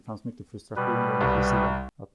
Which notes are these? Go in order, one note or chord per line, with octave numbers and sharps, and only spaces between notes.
B2 G3 B4
C2